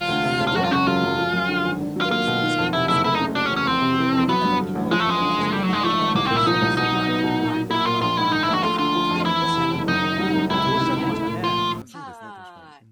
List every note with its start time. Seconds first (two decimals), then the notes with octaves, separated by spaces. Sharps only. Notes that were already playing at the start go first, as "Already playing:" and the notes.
Already playing: E1 F4
0.09 D2
0.24 C3
0.40 E1
0.47 F4
0.56 F#2 F#4
0.64 F4
0.71 C#3 F#4
0.87 F#3 F4
1.02 F#2
1.17 F3
1.33 F#2
1.49 D3
1.65 G#1
1.81 D4
1.96 F#3 F4
2.11 A#3 F4
2.27 B2
2.43 D#3
2.58 F2
2.73 C3 E4
2.88 F#1 E4
3.04 A3 E4
3.15 D#4
3.20 C#3
3.35 F#3 D4
3.46 C#4
3.51 E2
3.57 C#4
3.66 F2 C4
3.81 C3
3.98 E3
4.12 F2
4.28 F#3 B3
4.44 G2
4.59 D3
4.75 A1
4.91 F3 G#3
5.00 A3
5.06 F#2 G#3
5.22 D3
5.38 F#1
5.52 G3 A3
5.63 F#3
5.69 G#2 G#3
5.83 F3 A3
5.99 G#1
6.15 C2 A#3
6.26 A#2 C4
6.36 E4
6.46 F3 D#4
6.62 C2
6.77 B2 D#4
6.93 F#3
7.08 B3
7.24 B2
7.40 A#2
7.55 F#3
7.70 A#3 E4
7.85 A#2 F4
8.01 A#1 F4
8.17 G#2 E4
8.32 D#3 D#4
8.43 E4
8.49 A#1 F#4
8.63 A3 F4
8.78 D3 F4
8.95 F3
9.11 F2
9.25 E3 E4
9.42 E2
9.56 C3
9.72 F#1
9.87 F#2 D#4
10.03 D#3
10.19 G3
10.35 F#2
10.50 C#2 E4
10.66 C3
10.81 D#3
10.96 C#2
11.12 A3
11.27 A#2
11.43 F3 F4